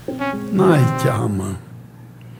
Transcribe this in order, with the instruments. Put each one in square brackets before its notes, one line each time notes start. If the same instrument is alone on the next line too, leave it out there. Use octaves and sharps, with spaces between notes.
[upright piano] C4
[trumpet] C#4
[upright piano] G#3
[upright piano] D#3 [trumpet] C4
[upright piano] C3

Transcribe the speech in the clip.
N-ai cheamă.